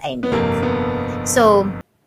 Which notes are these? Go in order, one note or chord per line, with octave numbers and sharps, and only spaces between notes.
B3
G1 F2 C3 A#3
B3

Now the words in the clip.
I make. So,